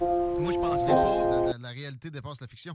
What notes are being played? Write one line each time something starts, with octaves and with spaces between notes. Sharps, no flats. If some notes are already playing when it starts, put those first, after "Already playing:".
Already playing: F3 F4
F3 G#3 C4